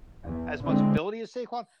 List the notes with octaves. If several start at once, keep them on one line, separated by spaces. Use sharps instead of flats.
E2
D3 E3 G#3 C4